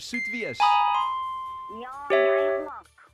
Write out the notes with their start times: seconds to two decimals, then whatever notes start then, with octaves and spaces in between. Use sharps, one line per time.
0.14 C7
0.60 G#5 A#5 B5 D#6
0.95 C6
2.10 G4 C#5 E5